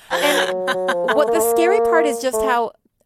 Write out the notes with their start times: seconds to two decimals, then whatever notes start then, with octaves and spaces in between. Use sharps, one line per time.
0.12 F3
0.21 F#3
0.47 F#3
0.74 F#3
0.92 F3
1.09 A3
1.27 A#3
1.35 A3
1.43 A#3
2.33 A3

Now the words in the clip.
And what the scary part is just how